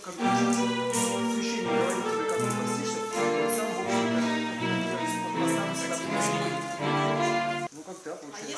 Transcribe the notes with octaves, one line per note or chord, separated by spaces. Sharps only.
B2 G3 A#3 G4
B4
A#2 G3 A#3 A#4
B2 G3 A#3
A4
B2 G#3
D3 G3 A#3 F4
A#2 G3 A#3 E4
D#4
B2 F#3 A#3 E4
D#4
C3 E3 A3 E4
C#3 E3 G#3 F4
D3 G3 A#3 E4
F4